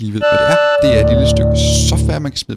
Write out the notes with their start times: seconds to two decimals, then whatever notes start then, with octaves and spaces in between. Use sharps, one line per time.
0.22 D5 A5 E6 F#6
0.81 D2 A2